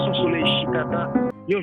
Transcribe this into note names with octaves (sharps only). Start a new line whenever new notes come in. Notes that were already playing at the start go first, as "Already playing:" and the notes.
Already playing: C#2 B2 C#4
B2
C#2
B2
C#2
B3